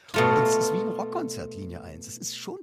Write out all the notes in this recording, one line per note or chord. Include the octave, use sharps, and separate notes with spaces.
B2 A3 F4